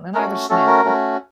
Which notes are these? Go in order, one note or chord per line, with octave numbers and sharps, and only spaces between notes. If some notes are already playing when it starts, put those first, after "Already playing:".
A3 C#4 F#4 A#4
A3 C#4 F#4 A4
A#4
A3 C#4 F#4